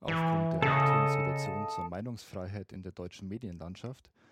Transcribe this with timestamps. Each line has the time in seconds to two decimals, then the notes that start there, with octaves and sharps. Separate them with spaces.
0.08 E3
0.62 C#3 A4 D#5